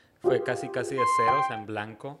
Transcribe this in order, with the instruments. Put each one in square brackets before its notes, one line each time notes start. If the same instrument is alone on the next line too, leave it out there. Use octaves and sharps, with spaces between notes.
[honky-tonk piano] F4 G4 G#4
[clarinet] C6
[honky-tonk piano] G5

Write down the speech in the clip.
fue casi casi de cero, o sea, en blanco.